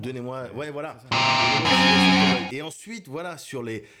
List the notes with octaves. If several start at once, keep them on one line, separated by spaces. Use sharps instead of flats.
A#2 C4
F#2 C4 G#5